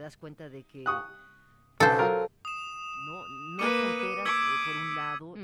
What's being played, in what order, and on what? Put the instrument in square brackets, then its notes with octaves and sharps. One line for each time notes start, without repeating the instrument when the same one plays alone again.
[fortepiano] C#6 D#6 F#6
[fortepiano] B1 C#3 [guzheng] A4 C5
[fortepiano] F#3 F4 A#4
[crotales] D#6 E7
[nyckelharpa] A#3 B4 [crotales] D6 C#7 D#7
[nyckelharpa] D6 [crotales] E6 G#6 B6